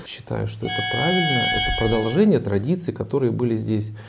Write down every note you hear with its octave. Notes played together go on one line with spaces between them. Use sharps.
F#5 G#6